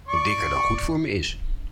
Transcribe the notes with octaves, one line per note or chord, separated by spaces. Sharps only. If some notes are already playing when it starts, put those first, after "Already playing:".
D5 C#6